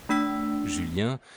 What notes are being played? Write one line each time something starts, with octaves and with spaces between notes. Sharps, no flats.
A3 D4 E6 B6